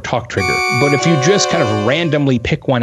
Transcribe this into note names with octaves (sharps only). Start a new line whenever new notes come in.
F#4 D6 C#7
C5 D5